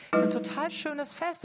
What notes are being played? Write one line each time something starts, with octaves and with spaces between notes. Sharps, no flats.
F#3 G#3 D#4 E4 B4 D#5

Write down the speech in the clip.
ein total schönes Fest.